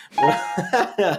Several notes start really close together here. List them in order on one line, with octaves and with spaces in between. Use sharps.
G#5 A#5 F5